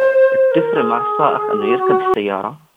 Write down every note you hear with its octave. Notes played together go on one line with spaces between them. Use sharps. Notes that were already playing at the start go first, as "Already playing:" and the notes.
Already playing: C5
C5
A#4
G#4
F#4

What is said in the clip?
بتفرق مع السائق إنه يركب السيارة